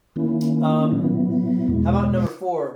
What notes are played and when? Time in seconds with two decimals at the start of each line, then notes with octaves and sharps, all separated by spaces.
0.16 D#3 A#3 C#4 E4
0.91 A#2 F#3 B3 E4
1.68 E2 B2 G#3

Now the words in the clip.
Um, how about number four?